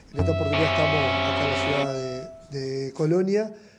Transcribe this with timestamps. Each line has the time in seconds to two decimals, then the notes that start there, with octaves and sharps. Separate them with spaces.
0.19 F#2 E5
0.53 C3 C#4